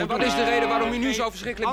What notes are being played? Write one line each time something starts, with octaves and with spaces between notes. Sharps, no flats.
C#3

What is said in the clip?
moet wat doen. is de reden waarom u nu zo verschrikkelijk